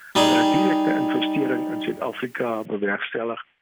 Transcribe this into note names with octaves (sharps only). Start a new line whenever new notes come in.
G3 D#4 G#4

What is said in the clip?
uh, direkte investering in Suid-Afrika bewerkstellig